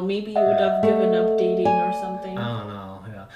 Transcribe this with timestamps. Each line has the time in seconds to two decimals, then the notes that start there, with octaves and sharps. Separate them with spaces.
0.36 D#5 E5 F#5
0.83 A3
1.65 D5 G#5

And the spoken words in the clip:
Maybe you would Yeah. have given up dating or something. I don't know, yeah.